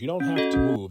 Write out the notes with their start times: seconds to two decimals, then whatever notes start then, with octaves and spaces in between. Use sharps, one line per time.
0.20 C#4
0.36 F#4 A4 D#5
0.53 C#4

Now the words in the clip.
You don't have to move.